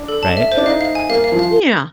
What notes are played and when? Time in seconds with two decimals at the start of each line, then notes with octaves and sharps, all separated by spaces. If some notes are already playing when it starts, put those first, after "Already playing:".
Already playing: D4
0.08 A4
0.23 A5
0.37 E5
0.52 C5
0.57 D4
0.66 D#4 F5
0.81 F5
0.95 G#5
1.09 A#3 F5
1.24 F5
1.32 F3
1.39 F5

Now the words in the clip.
Right? Yeah.